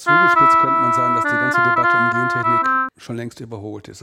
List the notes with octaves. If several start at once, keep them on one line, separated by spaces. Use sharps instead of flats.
F4
E4
E4
D4
F4
E4
F4
F4
E4
C4